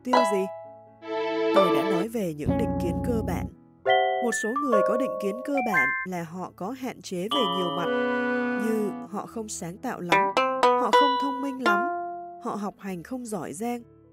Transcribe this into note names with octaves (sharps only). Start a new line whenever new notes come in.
E5 G#5 B5
E4 A4
D5
B1 F2 F3 C#4
G4 C5 E5 F#5 B6 G7
A6
D6
C5 D5 D#5 C#6
F#5 D7
C6 G6 A6 C7
C#3 B5 D6 F#7 G7
B3 B4
G3
C4
B3
B4
F4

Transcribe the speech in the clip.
tiêu gì? Tôi đã nói về những định kiến cơ bản. Một số người có định kiến cơ bản là họ có hạn chế về nhiều mặt, như họ không sáng tạo lắm, họ không thông minh lắm, họ học hành không giỏi giang,